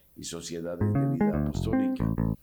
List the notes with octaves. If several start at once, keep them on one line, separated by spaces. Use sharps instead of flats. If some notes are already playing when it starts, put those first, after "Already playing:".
G#2
C#3
G#3
D2
F1
C4
A1
A1